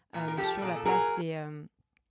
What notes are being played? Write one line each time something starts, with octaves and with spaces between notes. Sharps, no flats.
A#2
A#4
F3 G4 A4
A#2 G#4
A4
F#3 G#4 A#4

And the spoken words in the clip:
sur la place des,